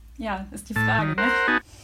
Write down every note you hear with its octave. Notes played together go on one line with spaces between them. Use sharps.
A2 A5
D#3
A#4 C5 F#5
B3 D#4 F#4 G#5 A5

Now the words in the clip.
ja, ist die Frage, ne?